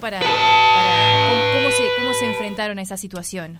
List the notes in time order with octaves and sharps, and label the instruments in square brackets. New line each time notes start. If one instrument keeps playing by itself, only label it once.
[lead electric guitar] B4 A5